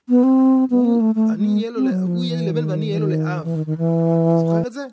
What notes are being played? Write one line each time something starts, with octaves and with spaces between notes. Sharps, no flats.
B3
C4
B3
A#3
A3
A3
G#3
C4
F#3
F3
E3
D#3
E3
D#3
E3
D#3
D#3
E3